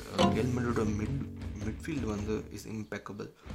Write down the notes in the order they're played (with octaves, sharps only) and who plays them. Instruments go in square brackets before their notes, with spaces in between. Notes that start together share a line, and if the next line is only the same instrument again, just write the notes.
[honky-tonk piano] F#1 [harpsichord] F3 B3 F4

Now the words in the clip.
ரியல் மெட்ரோட மிட் மிட்ஃபீல்டு வந்து இஸ் இம்பெக்கபிள்